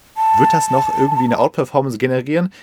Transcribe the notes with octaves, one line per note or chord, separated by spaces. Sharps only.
A5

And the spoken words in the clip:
wird das noch irgendwie eine Outperformance generieren?